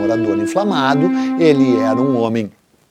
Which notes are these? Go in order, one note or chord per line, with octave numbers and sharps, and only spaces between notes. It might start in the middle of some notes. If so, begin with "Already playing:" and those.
Already playing: E4
C4
C4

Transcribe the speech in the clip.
orador inflamado, ele era um homem